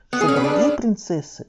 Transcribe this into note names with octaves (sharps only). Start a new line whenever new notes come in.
B3
G#4
C#4
B4
D4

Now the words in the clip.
что другие принцессы